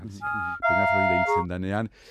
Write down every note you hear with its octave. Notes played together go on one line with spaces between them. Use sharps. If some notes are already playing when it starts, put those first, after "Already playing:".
G#5 D#6 F6
E5 F5 A#5
G#4 A#5 C#6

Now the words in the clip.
antzian. Mm -hmm. Peña Florida hiltzen danean,